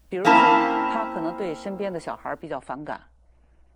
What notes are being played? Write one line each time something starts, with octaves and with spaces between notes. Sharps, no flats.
A#3 C4 C#4 E4 A5 A#5